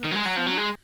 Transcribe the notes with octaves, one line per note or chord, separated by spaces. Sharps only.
D#3
F#3
G#3
F#3
F3
F#3
G#3